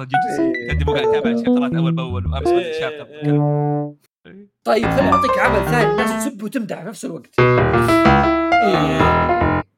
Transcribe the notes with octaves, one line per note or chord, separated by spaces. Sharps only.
F#5
E4
B6
D#2
A4
A4
A#3
B3
E3
F#2
D#2
F4
D3
A1
F#2
D6
C5
C2
D#3
G#4
A3
A3
B2
D#1
A#2
E4
C#2
E4
F5
D#2
E1
F4
F1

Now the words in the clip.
جوجيتسو إيه، كنت مو قاعد أتابع. الشابترات أول بأول وأمس إيه، ما إيه، chapter إيه. الكلب طيب خليني أعطيك عمل ثاني ناس تسب وتمدح في نفس الوقت أوف آه. إيه.